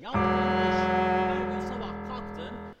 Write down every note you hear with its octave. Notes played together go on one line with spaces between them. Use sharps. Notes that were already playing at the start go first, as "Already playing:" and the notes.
E1 F#3 D6